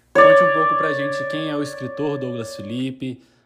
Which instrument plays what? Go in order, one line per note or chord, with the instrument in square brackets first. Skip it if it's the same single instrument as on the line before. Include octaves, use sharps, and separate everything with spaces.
[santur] C#5 D5